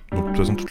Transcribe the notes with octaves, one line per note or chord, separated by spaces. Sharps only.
G3
G3
F3